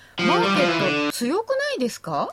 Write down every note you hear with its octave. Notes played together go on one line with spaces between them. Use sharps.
F3
G3
F3
E3
D3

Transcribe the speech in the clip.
マーケット強くないですか？